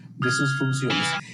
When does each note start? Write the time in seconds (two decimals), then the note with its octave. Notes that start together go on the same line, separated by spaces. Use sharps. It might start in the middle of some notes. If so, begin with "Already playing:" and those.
0.22 D#6 F6 G#6
0.91 E3 E7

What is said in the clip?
de sus funciones.